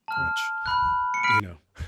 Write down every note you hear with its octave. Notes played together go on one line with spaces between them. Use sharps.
A5 F6
B5 F#6
C#7
B5 F6 B6 D7